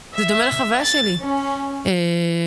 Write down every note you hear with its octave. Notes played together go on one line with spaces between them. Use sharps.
E5
A6
C#4